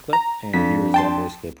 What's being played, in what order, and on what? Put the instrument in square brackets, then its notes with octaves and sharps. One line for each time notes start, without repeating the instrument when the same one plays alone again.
[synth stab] A#5
[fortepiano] F2 [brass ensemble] D4 [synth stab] B6
[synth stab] G5 A5 C6